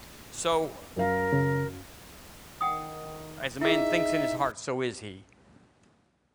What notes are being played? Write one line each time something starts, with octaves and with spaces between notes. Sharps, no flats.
F#2 A#4 F5
C#3
D#3 F#5 G5 D#6
D#4 E4 G#4 E5